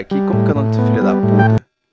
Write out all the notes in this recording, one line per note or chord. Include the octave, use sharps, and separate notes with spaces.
G3
A2
A2
B3
G3
A2
G5